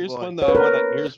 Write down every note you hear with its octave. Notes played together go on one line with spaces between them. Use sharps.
C#5
B4
A#4